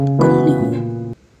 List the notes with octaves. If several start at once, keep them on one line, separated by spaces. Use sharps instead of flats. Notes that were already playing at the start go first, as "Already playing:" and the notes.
Already playing: C#3
E3 B3 F#4 B4
A#2